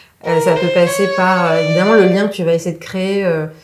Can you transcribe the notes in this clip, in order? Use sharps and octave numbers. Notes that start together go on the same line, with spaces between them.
A#4
C5
C#5
D5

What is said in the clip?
Euh, ça peut passer par, euh, évidemment, le lien que tu vas essayer de créer